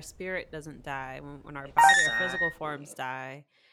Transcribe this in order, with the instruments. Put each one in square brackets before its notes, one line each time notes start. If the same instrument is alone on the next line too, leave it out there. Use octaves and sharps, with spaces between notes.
[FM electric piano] A#5
G5
A#6
A6
A#6